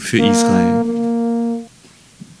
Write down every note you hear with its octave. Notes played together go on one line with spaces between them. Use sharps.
A#3
A#3